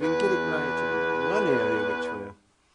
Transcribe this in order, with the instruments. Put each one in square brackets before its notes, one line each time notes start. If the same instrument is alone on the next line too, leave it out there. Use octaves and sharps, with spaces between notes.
[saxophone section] E2 B4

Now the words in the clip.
we can get it right in one area which we're